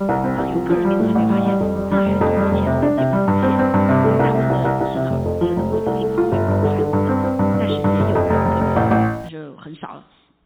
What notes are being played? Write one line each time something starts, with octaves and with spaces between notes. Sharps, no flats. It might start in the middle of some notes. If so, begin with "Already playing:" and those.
Already playing: G3
C2
C4
C2
F3
F3
G3
A2
A1
G3
G3
F2
G3
G3
F1
F2
G3
F1
C3
D4
C3
G3
G2
C4
C4
G2
C3
A3
C2
C3
C2
C2
C2
C3
F1
F2
F3
F1
A3
C2
A3
F4
G1
G2
D3
D3
G2
C4
C4
G2
G2
D3
G2
G1
F2
F1
F1
F1
A1
A1